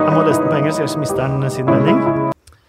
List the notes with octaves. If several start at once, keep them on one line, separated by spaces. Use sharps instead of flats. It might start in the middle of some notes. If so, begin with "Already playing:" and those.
Already playing: G#2 D#3 G3 D#4 B4 C#5 D#5
D#4
E4
G4
C#3 G#3 C#4 E4
E4
E4